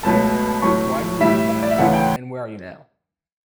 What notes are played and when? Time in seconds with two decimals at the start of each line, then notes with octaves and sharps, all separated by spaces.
0.03 C#2 B2 F#3 A3 A5
0.62 A2 F#3 A3 C#6
1.20 A2 G3 E5
1.49 E5
1.63 D5
1.71 E5
1.78 D2 C#3 E3 A3 F#5
1.93 G5